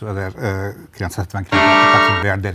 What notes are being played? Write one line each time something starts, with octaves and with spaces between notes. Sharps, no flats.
G3 A3 D4 A#5 C#6 F6